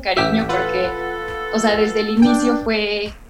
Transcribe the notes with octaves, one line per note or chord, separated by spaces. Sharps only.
A1 G4 E5 B6
F4 A4 B4 F#5
D4 G5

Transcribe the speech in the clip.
cariño porque, o sea, desde el inicio fue